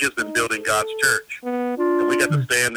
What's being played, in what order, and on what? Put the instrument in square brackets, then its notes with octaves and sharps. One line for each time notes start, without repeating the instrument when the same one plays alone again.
[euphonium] D#4
A4
B3
[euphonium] D4 [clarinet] F4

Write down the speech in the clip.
has been building God's church. And we got to stand